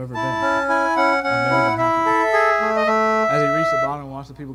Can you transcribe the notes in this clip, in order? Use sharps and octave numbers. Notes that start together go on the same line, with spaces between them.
E4 A5
C#4
E4 G#5
C#4 F#5
C#4 F#5
E4
E4 E5
A4
G#4
A3
D#5
A3 E5